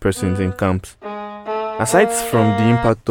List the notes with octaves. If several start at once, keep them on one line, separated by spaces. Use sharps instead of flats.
B3
G#3
A3
A#3
A#3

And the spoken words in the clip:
persons in camps. Aside from the impact